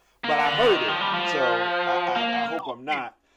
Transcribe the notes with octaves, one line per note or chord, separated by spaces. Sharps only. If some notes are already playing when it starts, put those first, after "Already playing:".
A#3
D3
D#3
F3
G3
F3
A#3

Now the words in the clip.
but I heard it, so I, I, I hope oh, I'm not.